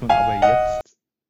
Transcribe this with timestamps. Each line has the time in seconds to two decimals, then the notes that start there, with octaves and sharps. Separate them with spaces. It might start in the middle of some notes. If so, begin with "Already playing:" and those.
0.09 F5 G#5
0.42 D#5 F#5